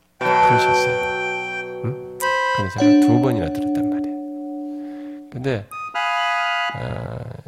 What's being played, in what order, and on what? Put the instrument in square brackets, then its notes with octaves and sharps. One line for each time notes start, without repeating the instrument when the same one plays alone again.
[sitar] B2 F#3 [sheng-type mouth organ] G5
[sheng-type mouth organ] C5 B5
[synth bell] D4 C#5 F#5
[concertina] D#6
F5 G#5 B5 D#6 F6 F#6